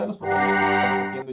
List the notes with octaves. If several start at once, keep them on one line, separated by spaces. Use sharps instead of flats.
G2 G4 F#5 A#5 C7